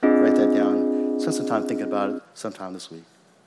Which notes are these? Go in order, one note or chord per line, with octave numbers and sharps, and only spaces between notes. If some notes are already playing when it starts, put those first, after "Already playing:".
C4 D4 F4 G#4 D#5